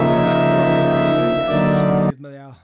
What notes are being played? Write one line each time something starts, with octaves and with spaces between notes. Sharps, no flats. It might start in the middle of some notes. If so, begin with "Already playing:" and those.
Already playing: C#3 F3 A#3 D#4 E5
D3 F#3 A#3 D#4 D5